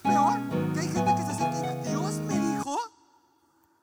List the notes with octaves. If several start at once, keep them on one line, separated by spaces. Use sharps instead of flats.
B2 G#3 C#4 G#5
G#2 D#3 F#3 B3
A2 F#3 B3 G#5
G#5
A5
C#3 E3 B3 G#5
F#5
D#2 D#3 G#3 D#5
C#3 E3 G#3 C#4